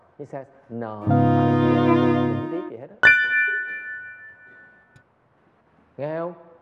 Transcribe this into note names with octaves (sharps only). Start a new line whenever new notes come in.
G#2 C#3 B3 D#4 F4 F5
F#6 A6 D7